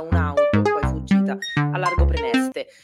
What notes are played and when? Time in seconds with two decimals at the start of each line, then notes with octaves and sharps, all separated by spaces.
0.12 F2
0.37 D5
0.53 G#2
0.65 G#4
0.83 C2
1.11 G3
1.42 A#6
1.57 D3
1.86 C6
1.98 C#2
2.17 A#4
2.34 C4